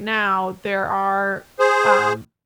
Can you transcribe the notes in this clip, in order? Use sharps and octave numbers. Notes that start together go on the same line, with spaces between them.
G#4 C5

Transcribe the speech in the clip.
now, there are um,